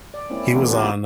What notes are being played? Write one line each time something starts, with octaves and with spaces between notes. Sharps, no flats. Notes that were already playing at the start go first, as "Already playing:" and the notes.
D5
G#3 A#3 C4 C#4 E4
D3 E3 F3 A3 B3 D4
E4 F4 G4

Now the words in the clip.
He was on.